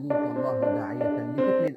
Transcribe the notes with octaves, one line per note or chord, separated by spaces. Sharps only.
D4
C4
D4
D4
C4